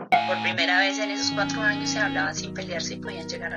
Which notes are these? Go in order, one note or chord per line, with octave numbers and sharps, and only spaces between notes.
A2 F5 F#5 G#5
C#4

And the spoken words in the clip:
por primera vez en esos cuatro años se hablaban sin pelearse y podían llegar a